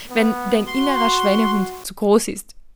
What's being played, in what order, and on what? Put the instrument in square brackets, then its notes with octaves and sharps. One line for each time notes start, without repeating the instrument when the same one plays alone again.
[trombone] B3
[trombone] F#4 [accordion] C6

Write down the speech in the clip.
Wenn dein innerer Schweinehund zu groß ist.